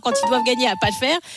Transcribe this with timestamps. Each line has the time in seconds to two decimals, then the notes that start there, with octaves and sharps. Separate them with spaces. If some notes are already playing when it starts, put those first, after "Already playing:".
0.11 C#5
0.23 A#5
0.35 A5